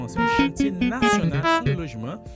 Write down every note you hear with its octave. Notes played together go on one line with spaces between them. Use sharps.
A#3 A#4
C#4
C#4
B3
A#3 G#4
G#3
E3
C#3
E4
C#3